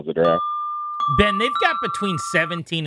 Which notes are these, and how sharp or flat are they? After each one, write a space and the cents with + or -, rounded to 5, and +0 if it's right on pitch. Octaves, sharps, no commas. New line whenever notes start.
D6 +35
D6 -5
E6 +40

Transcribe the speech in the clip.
as the draft. Ben, they've got between 17